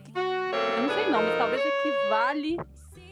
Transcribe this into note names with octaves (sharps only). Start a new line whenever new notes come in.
F#4
F#3 A3 A#3 C4 A4 C#5
A2 F#3 B3 D4 G#4
F2 B2 F3 D#4 A4 A#4
C#5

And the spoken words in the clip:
que. Eu não sei não, mas talvez equivale